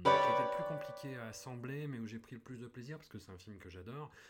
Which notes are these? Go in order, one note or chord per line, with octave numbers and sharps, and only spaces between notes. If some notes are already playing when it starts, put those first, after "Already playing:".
G4 B4 C#5 D5